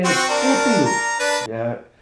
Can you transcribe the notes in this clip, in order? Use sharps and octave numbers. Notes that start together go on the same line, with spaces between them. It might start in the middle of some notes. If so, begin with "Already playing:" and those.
C4 F#4
D4 A#4
A#5
D4 B4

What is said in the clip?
es útil, ¿ya?